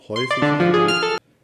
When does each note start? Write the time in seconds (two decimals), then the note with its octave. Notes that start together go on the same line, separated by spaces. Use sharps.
0.16 C6
0.31 D5
0.42 D3
0.60 F3
0.74 G#4
0.88 F6
1.03 A4